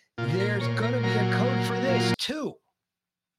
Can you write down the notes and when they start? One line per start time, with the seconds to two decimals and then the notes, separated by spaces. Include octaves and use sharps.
0.18 A#2 F4
0.40 A#4
0.61 A#2 C#5
0.82 A#4
1.03 F#3 A#4
1.46 A#3
1.88 A#2 F4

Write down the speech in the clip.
there's going to be a code for this too.